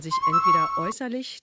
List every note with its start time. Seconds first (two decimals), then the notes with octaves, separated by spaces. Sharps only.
0.11 C6
0.22 C#6
0.32 E6
0.43 C#6